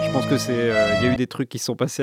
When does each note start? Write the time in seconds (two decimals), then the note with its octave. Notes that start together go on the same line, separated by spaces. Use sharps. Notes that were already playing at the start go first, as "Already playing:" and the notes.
Already playing: A1 A2 E3 D#5
0.71 G#1 F#2 C#3 F#3 E5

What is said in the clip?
Je pense que c'est, euh, il y a eu des trucs qui se sont passés